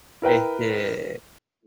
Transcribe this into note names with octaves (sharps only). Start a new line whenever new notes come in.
E4 A#4 B4 G5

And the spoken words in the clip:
Este,